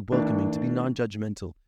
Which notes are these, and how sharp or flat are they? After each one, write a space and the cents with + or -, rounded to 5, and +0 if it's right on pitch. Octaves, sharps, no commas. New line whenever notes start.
D#3 +45 A3 +35 D4 +0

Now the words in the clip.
welcoming, to be non judgmental,